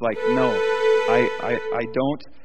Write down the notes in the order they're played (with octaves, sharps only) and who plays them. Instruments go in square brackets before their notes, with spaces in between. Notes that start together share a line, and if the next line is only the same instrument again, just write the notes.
[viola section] A4 B4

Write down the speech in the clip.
like, "No, I, I, I don't,